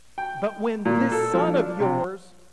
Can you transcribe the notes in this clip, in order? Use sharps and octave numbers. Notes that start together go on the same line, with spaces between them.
G5
A#2
A4
F3
D4
C3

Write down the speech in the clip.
But when this son of yours,